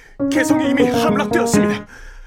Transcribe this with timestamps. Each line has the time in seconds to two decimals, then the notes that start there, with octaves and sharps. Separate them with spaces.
0.20 C#4
0.35 D#4
0.49 D#4
0.64 C#4
0.80 B3
0.94 A#3
1.09 G#3
1.31 A#3
1.53 G#3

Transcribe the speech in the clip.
개성이 이미 함락되었습니다.